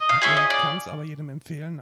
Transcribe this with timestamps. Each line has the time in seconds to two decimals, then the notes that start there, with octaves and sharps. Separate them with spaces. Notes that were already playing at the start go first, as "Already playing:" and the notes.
Already playing: D#5
0.09 F5
0.22 C#4 F4 G#4 E5
0.37 D#5
0.50 D5